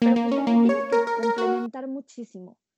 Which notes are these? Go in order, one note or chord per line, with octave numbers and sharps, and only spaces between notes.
A#3
A#3
C#4
A#3
C#5
A#4
A#4
A#4
F#4